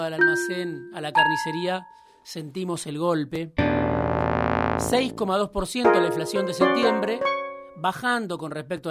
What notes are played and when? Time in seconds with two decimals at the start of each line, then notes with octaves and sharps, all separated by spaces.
0.19 F4 G6
1.15 A5 A#5 G#6 F7
3.58 A1 E2 B2 D4
5.84 F4 G#4 A#4 D#5
6.36 C5
6.61 C#4 F#4 C#5 D5 C6
6.83 C5 F#5 A#5
7.21 C#5 C#6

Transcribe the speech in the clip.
al almacén, a la carnicería, sentimos el golpe. 6,2% la inflación de septiembre, bajando con respecto